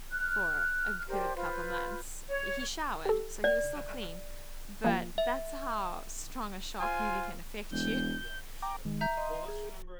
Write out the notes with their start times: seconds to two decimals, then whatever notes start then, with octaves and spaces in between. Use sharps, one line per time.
0.12 F6 F#6
1.08 D4 G4 A#4 C5
1.35 F4 B4 C5
2.28 C#5
3.05 G4 A4
3.44 D5
4.84 F3 A#3
5.18 E5
6.80 F4 C5 G#5
7.72 E1 G6
8.62 G5 A#5 D6
8.85 D#3 G#3
9.01 E5 A#5 G6
9.17 D#5 C6
9.48 G#4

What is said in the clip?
for a good couple months. He showered, so he was still clean, but that's how strong a shark movie can affect you. Yeah, for sure. Well, what's your number